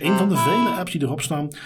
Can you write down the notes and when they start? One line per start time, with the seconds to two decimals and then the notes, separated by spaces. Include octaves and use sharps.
0.02 C3
0.35 E4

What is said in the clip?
Een van de vele apps die erop staan,